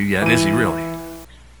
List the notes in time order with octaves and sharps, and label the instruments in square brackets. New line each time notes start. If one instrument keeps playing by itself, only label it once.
[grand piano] E3 D#7